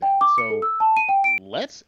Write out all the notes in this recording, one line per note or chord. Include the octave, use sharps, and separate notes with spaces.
G5
D6
C#7
A4
E6
A5
D#7
G5
D7